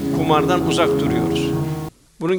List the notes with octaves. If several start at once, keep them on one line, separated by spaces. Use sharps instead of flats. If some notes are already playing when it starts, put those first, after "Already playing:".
Already playing: E2 C#3 G#3
E2
C#3 G#3
E2
C#3 G#3
E2
C#3 G#3
D#3